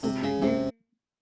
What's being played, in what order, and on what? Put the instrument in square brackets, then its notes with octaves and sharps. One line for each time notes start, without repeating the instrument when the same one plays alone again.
[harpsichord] C3 [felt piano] G#3
[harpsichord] C#3 [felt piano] G#3
[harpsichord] C3 [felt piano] C#4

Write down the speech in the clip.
conseguir